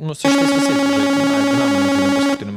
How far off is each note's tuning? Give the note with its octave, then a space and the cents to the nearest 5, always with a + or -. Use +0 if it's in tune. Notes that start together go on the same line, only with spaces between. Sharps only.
C#4 +10